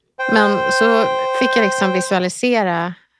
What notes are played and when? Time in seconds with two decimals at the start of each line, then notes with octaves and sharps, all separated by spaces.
0.19 C5 G5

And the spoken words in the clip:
Men så fick jag liksom visualisera